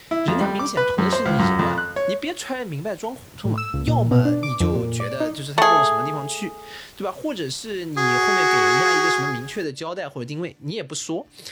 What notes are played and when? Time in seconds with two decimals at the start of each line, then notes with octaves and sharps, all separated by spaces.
0.11 E4
0.28 F2
0.41 G3
0.59 D6
0.77 B4
0.98 F#2
1.13 C5
1.26 C#2
1.39 F#2
1.59 F2
1.78 F#6
1.96 C#5
3.45 A2
3.58 E6
3.73 C#2
3.87 A#2
4.11 B2
4.25 D4
4.43 D6
4.60 F2
4.75 A#2
5.00 D5
5.20 D#4
5.58 A3 G#4
7.98 F#4 G#4